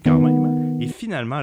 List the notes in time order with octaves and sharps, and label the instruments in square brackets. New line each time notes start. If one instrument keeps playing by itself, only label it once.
[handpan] D#3 B3